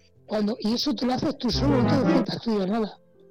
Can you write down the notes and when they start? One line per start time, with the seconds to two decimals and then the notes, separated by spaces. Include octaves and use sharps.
1.51 B1 C3
1.66 B2 G#3 A#4
1.81 A2 D#3 E3 G#3 B3
2.02 F3 G3 C#4 D#4 E4